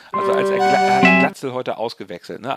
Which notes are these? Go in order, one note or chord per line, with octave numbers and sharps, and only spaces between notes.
G3 C6
F#5
F#3 C4 E5 G#5